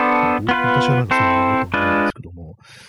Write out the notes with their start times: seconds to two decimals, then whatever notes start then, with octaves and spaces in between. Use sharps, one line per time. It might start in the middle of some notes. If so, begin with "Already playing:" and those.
Already playing: B3 D4 A4 C5
0.49 B3 F4 B4
1.11 C4 E4 A4 C5
1.74 G#3 D4 F4 B4